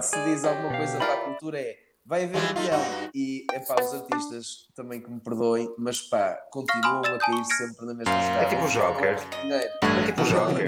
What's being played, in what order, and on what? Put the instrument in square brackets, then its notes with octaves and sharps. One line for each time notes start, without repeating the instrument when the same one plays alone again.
[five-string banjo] G#3 [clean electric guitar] G#4 [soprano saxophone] D5
[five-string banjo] F#3 [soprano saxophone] G4
[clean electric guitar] B2 F5
[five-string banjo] E3 F4 A#4 [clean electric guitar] D5 E5 B5
[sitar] E3 F3 G#3
A3 D#4 F4
G2 D#4 F#4
[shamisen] G5
B3
D4
[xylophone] F5 C#6 F6 A#6 C7
G#5 B5 C6 D#6 F6
D5 E6 A6 E7
G#5 A5 D#6 G6
C#6
F6 G#6 A#6 C#7 D7
[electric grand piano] F#2 [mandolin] F4 A#4 C5
[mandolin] D#5
[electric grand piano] A1 G2 A3 [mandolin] F#5 G#5
[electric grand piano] B2 [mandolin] F#5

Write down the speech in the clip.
que se diz alguma coisa para a cultura é vai haver um milhão. E, epá, os artistas também que me perdoem, mas pá, continuam a cair sempre na mesma jogada. É tipo o não Joker. É muito dinheiro. É tipo o Joker.